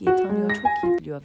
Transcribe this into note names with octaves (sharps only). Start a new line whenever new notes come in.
F#4
G#3
A#6
G#5
F4